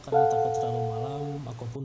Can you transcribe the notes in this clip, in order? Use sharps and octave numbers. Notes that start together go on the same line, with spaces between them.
A4 F5 F#5